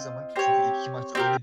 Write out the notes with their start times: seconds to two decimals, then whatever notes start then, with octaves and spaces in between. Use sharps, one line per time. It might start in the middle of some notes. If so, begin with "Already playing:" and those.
Already playing: C4 F4 D#5
0.36 C4 G4 C#5
1.15 C4 G4 A#4